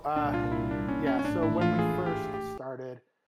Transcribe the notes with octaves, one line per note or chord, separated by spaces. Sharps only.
C2 A#2 G3 A#3 D4
F4
E4
D4
C#4
C#4
C#4
A1 G#2 E3 A3 D4
E4
F4
G#4
G4
G4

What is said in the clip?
uh, yeah, so when we first started